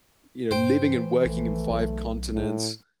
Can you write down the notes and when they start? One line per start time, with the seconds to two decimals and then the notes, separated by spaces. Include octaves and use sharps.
0.51 G2 C5 G5
0.82 E3
1.25 A#1 A3
1.70 B1
2.32 A2